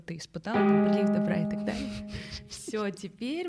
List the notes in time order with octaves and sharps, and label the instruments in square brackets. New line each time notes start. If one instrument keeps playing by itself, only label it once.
[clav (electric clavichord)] G#3 G4